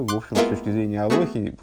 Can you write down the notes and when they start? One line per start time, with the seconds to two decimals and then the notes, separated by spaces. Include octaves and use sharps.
0.08 C6 D6 F#6
0.35 G#3 A#3 B3 E4 F4 A#4
1.10 A3 B3 F#4 G#4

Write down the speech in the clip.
в общем, с точки зрения Алохи,